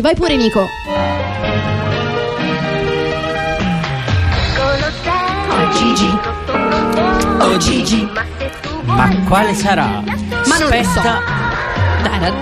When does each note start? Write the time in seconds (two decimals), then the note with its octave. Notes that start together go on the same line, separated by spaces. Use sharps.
0.23 A4 A5 A#5
0.86 F#3 G3 D4 D#5 B5
1.43 G1 A2
2.36 D3 F3 F#3 B3 C4 D#4
4.24 D1 B1
5.58 G#4
6.54 G3 A#3 D#4 A4
8.97 F#3 G#3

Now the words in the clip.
Vai pure Nico. Oh Gigi, oh Gigi, Ma quale sarà? Ma non lo so.